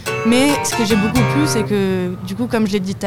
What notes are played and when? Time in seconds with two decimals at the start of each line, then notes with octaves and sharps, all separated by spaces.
0.06 B2 F#3 A4
0.49 D#3 F#3 G3
0.72 F4 A4 A#4
0.90 E2 E3 B3 D4
1.15 C3 D#3 G3 A#3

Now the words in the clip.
Mais ce que j'ai beaucoup plu, c'est que, du coup, comme je l'ai dit tout